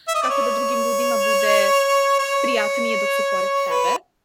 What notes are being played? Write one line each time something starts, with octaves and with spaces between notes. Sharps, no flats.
E5
D#5
D5
C#5
C#5
B4